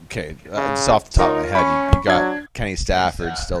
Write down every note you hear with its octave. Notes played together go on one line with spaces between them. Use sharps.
C#3
D#4 F4 A#4 C#5
C#4 B5 C#6
F#3 D4 G#6